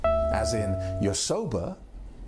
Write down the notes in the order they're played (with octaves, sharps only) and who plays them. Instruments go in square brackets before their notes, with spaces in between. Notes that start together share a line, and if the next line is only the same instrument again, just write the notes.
[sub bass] D2 [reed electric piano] E5
[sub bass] F#2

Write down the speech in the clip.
As in, you're sober,